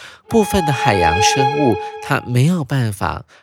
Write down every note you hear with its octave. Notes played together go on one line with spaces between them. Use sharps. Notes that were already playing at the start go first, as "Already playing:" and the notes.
A4 G#5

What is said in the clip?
部分的海洋生物它没有办法